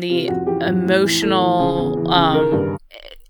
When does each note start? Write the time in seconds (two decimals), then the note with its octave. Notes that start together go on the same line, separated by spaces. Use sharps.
0.10 C3 F4
0.28 F2 F#4
0.47 E3 G4
0.66 F2
0.84 A2
1.03 E3
1.22 A2 A4
1.40 E3
1.59 C#3 G#4
1.78 E2 G#4
1.97 E3
2.15 C#3
2.33 D#3 A#4
2.52 G2